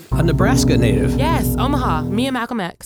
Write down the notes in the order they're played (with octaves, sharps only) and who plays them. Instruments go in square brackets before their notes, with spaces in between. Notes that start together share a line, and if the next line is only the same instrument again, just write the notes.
[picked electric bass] A#1 C3
[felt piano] E1 C#3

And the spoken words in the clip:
a Nebraska native. Yes, Omaha, me and Malcolm X.